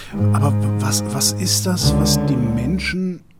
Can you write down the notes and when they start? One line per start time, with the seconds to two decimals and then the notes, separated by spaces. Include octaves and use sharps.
0.11 G#2
1.82 C#2 D3